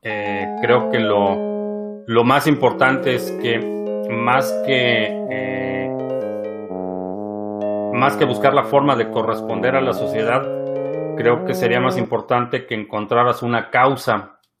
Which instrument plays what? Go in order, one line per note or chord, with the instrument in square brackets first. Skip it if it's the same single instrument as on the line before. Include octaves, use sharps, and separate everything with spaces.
[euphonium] G#3 [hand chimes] G#5
[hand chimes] G#5
F#5
[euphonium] A3 [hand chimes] G#5
[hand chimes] C5
[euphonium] G#3 [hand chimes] D#5
[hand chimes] C#5
[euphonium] F#3 [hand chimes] A4
[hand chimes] E4
C5
A4
G#4
F#4
[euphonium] G#3 [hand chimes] E4
[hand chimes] G#4
C5
[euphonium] A3 [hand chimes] C5
[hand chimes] D#5
E5
[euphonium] G#3 [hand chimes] D#5
[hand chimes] E5
D#5
[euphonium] C3
[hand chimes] A4
C5
[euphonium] G#2 [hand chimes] C#5
[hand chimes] A4
[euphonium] F#2
G#2
[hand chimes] D#5
[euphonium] A2 [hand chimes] C#5
[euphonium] F#2 [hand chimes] G#4
[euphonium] C#3 [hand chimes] D#5
[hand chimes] C#5
C5
C5
A4
G#4
[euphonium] D#3 [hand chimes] A4
[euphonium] F#3
[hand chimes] G#4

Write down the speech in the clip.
Eh, creo que lo, lo más importante es que más que, eh, más que buscar la forma de corresponder a la sociedad, creo que sería más importante que encontraras una causa